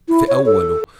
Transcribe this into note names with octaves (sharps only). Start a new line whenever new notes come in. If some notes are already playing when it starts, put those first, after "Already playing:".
E4
C#5
A4